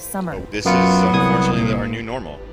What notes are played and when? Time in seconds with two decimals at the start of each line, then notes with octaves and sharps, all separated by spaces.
0.65 F#2 F#3 B3 F4 C#7
1.13 C2 D#6 G#6
1.57 A#2